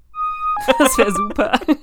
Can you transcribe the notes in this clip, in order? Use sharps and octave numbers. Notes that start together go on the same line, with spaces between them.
D#6
G#5
A#5
C6
D6